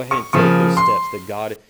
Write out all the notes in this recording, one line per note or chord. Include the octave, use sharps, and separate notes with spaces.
C#6
C#3 F3 A#3 C#6
C6